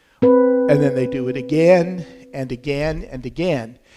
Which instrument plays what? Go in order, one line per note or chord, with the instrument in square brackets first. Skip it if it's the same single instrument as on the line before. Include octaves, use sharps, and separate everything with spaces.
[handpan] C4 B4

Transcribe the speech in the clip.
And then they do it again and again and again.